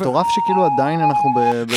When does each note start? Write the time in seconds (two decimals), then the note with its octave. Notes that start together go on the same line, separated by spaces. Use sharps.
0.17 A#5
0.40 A#5
0.49 G#5